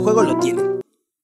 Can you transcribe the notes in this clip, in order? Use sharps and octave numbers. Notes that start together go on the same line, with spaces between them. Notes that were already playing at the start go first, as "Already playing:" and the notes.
Already playing: B2 F#3
D#4
E4
F4
G4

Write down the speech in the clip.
juego lo tienen.